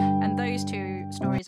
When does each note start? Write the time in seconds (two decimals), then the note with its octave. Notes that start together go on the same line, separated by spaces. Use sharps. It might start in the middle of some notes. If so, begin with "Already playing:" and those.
Already playing: G2 D3 G3 G5
1.21 C3 G3